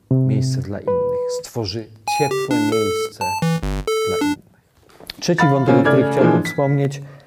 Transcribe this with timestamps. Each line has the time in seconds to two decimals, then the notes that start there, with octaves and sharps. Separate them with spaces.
0.11 C3
0.88 B4
2.08 G#5
2.31 G4
2.51 D4
2.72 A4
3.21 A5
3.42 E3
3.63 G1
3.87 A4
4.21 D4
5.38 F5 B5 A6
5.67 C#3 A#3 C4 C#4 F4
5.84 C#3 A3 D5 F6 G#6
6.19 E3 F3 G#3 A#3 D4
6.45 B6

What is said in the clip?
miejsce dla innych, stworzy ciepłe miejsce dla innych. Trzeci wątek, o którym chciałbym wspomnieć,